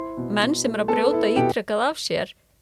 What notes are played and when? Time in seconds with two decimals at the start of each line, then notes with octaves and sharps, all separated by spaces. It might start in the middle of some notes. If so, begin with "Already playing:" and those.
Already playing: E4 C5 C6
0.17 B2
0.41 B2
0.65 A3
0.88 B3 A4 A5
1.13 E4
1.36 B2 G4 G5